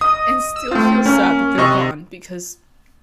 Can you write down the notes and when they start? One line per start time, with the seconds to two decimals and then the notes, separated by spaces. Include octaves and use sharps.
0.01 D#5 D#6
0.56 E6
0.71 A3 C4 F4
1.06 A#3 C#4
1.58 C3 D#5 C#6 D#6